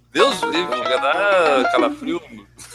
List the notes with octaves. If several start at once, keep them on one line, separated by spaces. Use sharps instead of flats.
C#5
F#3
A#4
D3
D#5
E5
C#4
E3
F#4
C4
F5
F#4